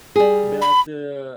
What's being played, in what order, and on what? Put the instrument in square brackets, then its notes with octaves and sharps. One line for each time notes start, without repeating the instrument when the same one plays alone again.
[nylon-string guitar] G3 G#4
[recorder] B5